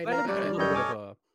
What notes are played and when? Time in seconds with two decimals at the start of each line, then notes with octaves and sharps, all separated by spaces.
0.11 A#4 F5 A#5
0.28 G3 C#4 D5
0.58 F#2 G3 A4 C#5 D#5 G6
0.75 G#5 D6 F6